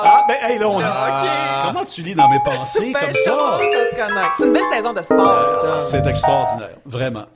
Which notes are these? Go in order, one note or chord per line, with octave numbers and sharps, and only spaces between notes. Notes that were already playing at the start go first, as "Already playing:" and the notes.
G#5
G#5
A4 C5 D7 D#7
B5 D6
G#4 F5 C#7 D#7 E7
A#4 B4 A6 F7
B5 E6 G#6
G5 B5 C#6 D6 E6
D#4 G#4 B4
G#5 C6 C#6 A6
C4 D#4 A4 A#4 D#5
B4 D5 F5 D6
G1 C2 D5 F5
D#5 E5 F#5 G5 A#5